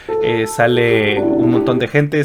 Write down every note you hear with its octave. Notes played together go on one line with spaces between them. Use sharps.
A4
G4
G4
F#4
D4
E4
D4
E4
G4